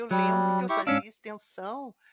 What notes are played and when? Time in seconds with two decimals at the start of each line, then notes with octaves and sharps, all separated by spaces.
0.11 F#3 G3
0.69 E4 G4 C#6
0.87 G#2 C#4 D4 F5 E6